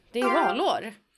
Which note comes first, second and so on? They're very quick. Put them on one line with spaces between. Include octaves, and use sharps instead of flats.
G4 F4 F5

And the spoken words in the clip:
Det är valår.